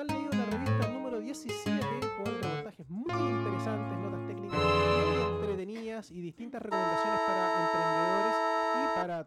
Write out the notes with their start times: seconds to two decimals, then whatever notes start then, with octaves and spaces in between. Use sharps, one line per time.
0.09 D#4
0.32 G#3
0.51 F2
0.66 A2
0.82 D#4
1.49 G#4
1.66 G#3
1.81 C#3
2.02 A4
2.26 A#3
2.43 D3
3.09 A2 C#4 F4 D6
4.53 F2 D3 E3 G#4 D5 C6 E6
6.71 E4 A4 A#5